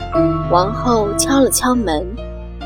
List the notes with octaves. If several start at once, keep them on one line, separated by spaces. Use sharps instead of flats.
D#3 E4 E5 C#6 E6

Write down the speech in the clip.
王后敲了敲门。